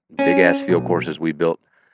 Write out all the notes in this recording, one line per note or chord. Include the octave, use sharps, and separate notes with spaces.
C#4
B1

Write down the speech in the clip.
big ass field courses we built